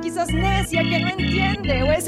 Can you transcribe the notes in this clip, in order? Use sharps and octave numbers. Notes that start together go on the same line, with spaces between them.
A#1 A#2 F#3
A#2 F#3 A3 C#4
D#2 C#3 F#3 A3 C#4
F#1 F#2 F3 C4